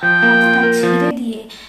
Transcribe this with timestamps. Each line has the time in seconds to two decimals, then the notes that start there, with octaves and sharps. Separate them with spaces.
0.02 F3 G5
0.22 A#3
0.43 F4
0.63 A#4
0.83 F3